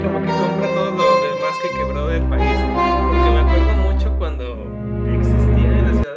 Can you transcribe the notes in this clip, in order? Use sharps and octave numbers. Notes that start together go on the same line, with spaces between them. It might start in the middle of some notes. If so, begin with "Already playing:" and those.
Already playing: F2 E3 G3
A#4
C5
C5
C5
C2 C3 G3
G#4
F4
F4
E4
C2 A#2 F3 G#3